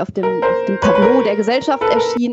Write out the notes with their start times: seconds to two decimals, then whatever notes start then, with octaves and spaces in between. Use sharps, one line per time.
0.23 A#4
0.42 A#4 C5
0.82 B4 C#5
0.95 B4
1.02 A#4
1.81 A4 B4
1.97 A#4